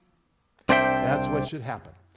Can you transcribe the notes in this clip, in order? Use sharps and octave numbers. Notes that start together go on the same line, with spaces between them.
C2 C4 D4 C5 E5 G5